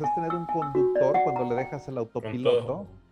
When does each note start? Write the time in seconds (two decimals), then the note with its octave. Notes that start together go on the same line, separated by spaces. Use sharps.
0.04 G#5
0.30 E6
0.49 G#5
0.62 E6
0.75 F#4
0.96 D5
1.14 F#5
1.36 A#5
1.58 G5